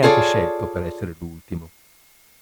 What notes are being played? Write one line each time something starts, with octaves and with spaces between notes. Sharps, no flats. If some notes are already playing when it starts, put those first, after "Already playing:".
F4 G#4 A4 C#5 D5